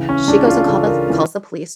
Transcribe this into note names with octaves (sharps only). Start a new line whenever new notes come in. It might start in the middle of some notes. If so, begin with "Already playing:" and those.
Already playing: C#2 C#3 E3
C#4
C#2 C#3 E3 D4
F4
C#2 C#3 E3 A4
A#4
C#3 E3